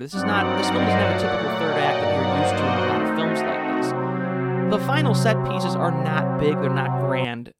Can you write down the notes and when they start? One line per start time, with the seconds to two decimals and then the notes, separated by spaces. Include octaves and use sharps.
0.12 G2 F#3 C4 D#4 D5 F#5
0.42 A#4 D5
0.73 C5 D#5
1.03 A#2 F#3 A3 D5 F#5
1.34 D5 F#5
1.64 D#5 G5
1.95 G2 F#3 A#3 D#4 D5 F#5
2.26 C5 D#5
2.56 F#4
2.87 D#3 A3 C4 D#4
3.18 F#4
3.48 F#4
3.78 C3 F#3 C4